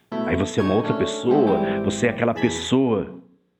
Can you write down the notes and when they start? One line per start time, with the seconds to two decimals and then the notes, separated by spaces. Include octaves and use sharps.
0.12 B2 A3 E4
0.58 A#2 D3 D#4 C#5 G#5 G#6
0.83 A3 C#4 D4
1.28 D#3 G#3 A3 B3 C4 E4
1.47 G#1 E3 G3 C4 G5 D6
2.35 E2 G#4 A5 B5 G#6 B6